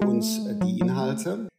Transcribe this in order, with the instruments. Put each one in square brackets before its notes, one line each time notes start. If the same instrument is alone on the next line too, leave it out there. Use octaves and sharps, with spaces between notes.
[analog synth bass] G#3
A3
G#3
F#3
F#3
A3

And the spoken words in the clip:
uns äh, die Inhalte.